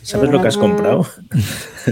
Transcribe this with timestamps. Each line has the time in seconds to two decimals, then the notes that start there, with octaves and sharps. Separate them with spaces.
0.11 G#3
0.21 D3
0.31 F#3
0.41 C#3
0.51 G#3